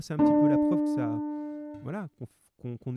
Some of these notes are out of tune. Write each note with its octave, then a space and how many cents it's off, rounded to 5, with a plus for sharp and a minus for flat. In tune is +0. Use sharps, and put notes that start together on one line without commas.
D4 +25